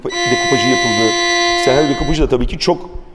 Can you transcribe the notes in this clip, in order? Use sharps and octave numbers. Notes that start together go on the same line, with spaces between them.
F4 B6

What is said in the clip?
dekupajı yapıldı. Senaryo dekupajı da tabii ki çok